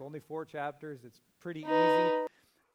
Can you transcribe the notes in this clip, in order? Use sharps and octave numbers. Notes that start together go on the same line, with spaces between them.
D#4 B4